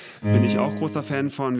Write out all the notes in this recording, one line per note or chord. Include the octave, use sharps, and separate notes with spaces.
G#2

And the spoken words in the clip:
bin ich auch großer Fan von.